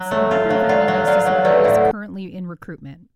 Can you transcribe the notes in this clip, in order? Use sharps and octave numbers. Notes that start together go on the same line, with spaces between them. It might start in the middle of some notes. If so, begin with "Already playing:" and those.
Already playing: F#3
A3 C#5
F4
F#3 C#5 F5
F4 D5 F#5
F#3 C#5 F5
F4 D5 F#5
F#5
F#3 C#5 F5
A3 B4 D5
A2 D5 F#5